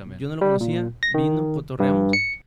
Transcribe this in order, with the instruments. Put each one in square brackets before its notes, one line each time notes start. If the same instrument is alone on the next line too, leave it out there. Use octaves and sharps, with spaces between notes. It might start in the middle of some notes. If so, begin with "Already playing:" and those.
[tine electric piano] G3
A#2
A#6
D#3
G2
C#7